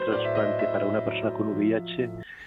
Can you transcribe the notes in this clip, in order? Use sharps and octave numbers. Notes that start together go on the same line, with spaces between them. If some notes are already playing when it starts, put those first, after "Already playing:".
Already playing: F#3 B4 C5
A2 D5
E5
D#5
A2 E5
F#3
F3
A2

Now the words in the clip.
trasplante para una persona con VIH